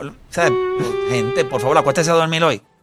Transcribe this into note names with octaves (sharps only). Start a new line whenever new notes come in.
F#4
G4
G#4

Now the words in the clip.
o sea, gente, por favor, acuéstese a dormir hoy.